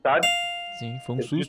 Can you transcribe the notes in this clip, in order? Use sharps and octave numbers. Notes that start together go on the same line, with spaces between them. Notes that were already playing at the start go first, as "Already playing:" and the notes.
F5